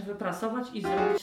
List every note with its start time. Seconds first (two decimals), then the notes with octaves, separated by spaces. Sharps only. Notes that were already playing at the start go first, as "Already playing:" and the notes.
0.84 F4 G4
0.97 F#4 G#4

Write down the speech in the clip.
wyprasować i zrobić